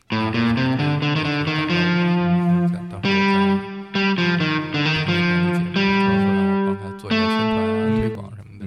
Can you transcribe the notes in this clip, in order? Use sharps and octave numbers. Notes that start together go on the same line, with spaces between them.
A2
A#2
C3
D3
D3
D#3
D3
D#3
F3
G3
G3
F3
D#3
D3
D#3
F3
G3
A3